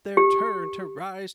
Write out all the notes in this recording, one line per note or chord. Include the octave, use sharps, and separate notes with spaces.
G4